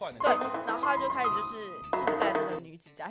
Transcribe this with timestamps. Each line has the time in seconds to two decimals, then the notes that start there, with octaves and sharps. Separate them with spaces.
0.20 C6
0.26 B3 D#4 D#6
0.41 C4
0.54 E3
0.69 E3
0.83 C6
0.97 B5
1.10 C6
1.24 D#6
1.93 F#3 B5
2.07 D#3
2.22 E3
2.35 D#3